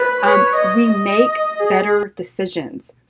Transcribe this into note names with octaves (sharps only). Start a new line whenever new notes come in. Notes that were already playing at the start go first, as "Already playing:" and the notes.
Already playing: B4
C#5
D#5
D#5
G#4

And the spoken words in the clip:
um, we make better decisions